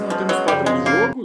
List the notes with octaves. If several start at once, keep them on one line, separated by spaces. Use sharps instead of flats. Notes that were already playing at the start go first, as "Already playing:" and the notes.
Already playing: B2 G#3 C#4
F3
F#3
F#2 C#3 F3 G3
G#3
A#3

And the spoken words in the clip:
não temos padrão de jogo.